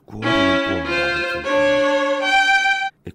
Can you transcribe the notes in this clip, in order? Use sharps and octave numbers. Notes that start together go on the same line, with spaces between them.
C#4 E4
F4 C5
D4 C#5
G5